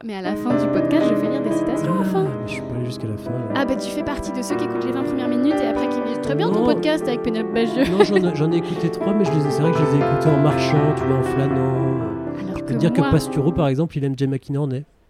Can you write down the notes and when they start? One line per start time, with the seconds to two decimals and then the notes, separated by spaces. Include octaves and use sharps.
0.25 G#3 D#4
0.50 C3 D4
0.75 E3 D#4
0.91 D4
1.00 G#3 D#4
1.25 G#3 D4
1.46 E4
1.50 E3 D#4
1.75 G#3
2.00 G#3
2.25 G#3
2.50 C3
2.75 G#3
3.00 G#3
3.26 B3 E4
3.50 G3 D#4
3.76 G3 D#4
4.00 G3 E4
4.26 G3
4.50 A#2 F#4
4.75 A#2
5.00 D4
5.25 D4
5.51 D4 G4
5.76 B3
6.01 D4
6.25 A3
6.51 F3
6.76 F3
7.01 A3 G4
7.26 F3
7.38 F#4
7.50 D3 F#4
7.60 F4
7.69 E4
7.76 F3 D#4
8.01 D3 D#4
8.25 F3 G#4
8.51 F3 G4
8.76 A3 F#4
9.01 A3 E4
9.25 C3 G#4
9.44 G4
9.50 A3
9.64 B4
9.75 C3
9.82 A4
10.01 C3 F4
10.26 C3 E4
10.50 C3 F4
10.68 G4
10.75 C3 F#4
11.01 C3 G4
11.26 E3 F#4
11.50 C3 F4
11.75 E3 E4
12.00 C3
12.26 E3 D4
12.50 E3 D4
12.76 C#3 D#4
13.01 C4 G#4
13.26 C4 G4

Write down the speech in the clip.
Mais à la fin du podcast je fais lire des citations Ah, enfin. mais je suis pas allé jusqu'à la fin alors. Ah bah tu fais partie de ceux qui écoutent les 20 premières minutes et après qui me disent très bien ton podcast avec Pénélope Bagieux. non, j'en ai- écouté trois, mais je les ai- c'est vrai que je les ai écoutés en marchant, tu vois, en flânant. euh. Alors Je peux que te dire moi... que Pasturo, par exemple, il aime Jay McInerney.